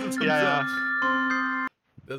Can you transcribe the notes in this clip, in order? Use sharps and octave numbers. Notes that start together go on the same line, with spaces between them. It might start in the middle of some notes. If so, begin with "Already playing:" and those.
Already playing: C4
F6 A6
D6
F6 A6
C4 C6
D#6 G6 C7